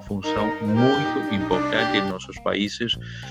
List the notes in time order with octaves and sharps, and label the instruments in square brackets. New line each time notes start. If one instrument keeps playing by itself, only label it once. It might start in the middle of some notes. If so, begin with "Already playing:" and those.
[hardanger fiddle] D#4 [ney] A#4
[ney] A#4
C5
[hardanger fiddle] G4 [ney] A#4
[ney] D#4
D4
D#4
D4
[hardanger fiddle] G4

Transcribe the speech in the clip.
função muito importante em nossos países